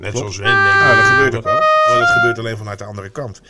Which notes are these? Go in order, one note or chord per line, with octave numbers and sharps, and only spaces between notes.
G4
D#5
D#5
F5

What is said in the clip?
Net Klopt. zoals we in Nederland... Ah, dat gebeurt ook wel. Maar dat gebeurt alleen vanuit de andere kant.